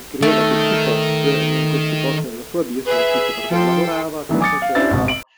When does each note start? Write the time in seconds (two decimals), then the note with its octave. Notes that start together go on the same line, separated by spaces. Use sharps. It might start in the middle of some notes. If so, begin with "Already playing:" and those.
0.22 D#3 A3
2.87 G#4 B4 E5
3.51 F3 A4 G5 C6
4.29 D#3 E3 F#3 A3 B3 D4
4.41 G#5 D6 D#6 A6 C#7
4.62 F5
4.75 C#4 D4 E4 C5 E6 A6
4.91 G#1 B2
5.08 D7 F#7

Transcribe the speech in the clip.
scriveva questi post e in questi post nella sua bio c'era scritto per dove lavorava, cosa faceva,